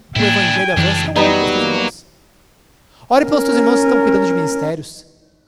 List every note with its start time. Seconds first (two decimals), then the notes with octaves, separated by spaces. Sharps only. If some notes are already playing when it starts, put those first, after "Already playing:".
0.16 A2 A#3 D4 E4 G5 G#5
0.77 C#2 F#2 E3 D4
1.16 F#3 G3 B3 D#4 D#5
1.54 A#3
3.20 C#4 A#4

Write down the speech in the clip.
o evangelho avance? Então ore pelos teus irmãos. Ore pelos teus irmãos que estão cuidando de ministérios.